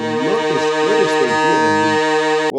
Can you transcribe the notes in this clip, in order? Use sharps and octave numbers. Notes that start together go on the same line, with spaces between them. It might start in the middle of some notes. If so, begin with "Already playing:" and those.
Already playing: D#3
D#3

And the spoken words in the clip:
look as good as they did. And we, we